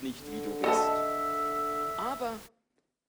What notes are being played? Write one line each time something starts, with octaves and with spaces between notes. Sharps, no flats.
D3
A4 D#5 E5 A5